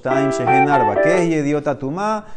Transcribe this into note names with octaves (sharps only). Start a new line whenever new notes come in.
E4 G4
F#4 A4 G5
F#4 A4 A5
E4 G4 D5
A4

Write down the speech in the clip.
Time Shehen Arba. ¿Qué es Yediota Tuma?